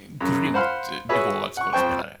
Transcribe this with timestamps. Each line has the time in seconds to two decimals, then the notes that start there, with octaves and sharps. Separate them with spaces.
0.21 F#2 C#3
0.54 C5 F5 F#5 B5 C6 F6
1.09 F#4 G#4 B4 C#5 E5
1.57 F#5 C#6
1.72 F2 C5 G5 C#6